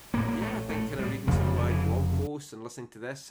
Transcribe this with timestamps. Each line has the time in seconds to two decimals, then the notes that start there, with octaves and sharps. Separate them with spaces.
0.13 A#1 A2 A#3
0.28 A#3
0.42 A3
0.70 A3
0.99 G3
1.27 F1 F2 C#3 F3
1.41 G3
1.56 F3
1.70 E3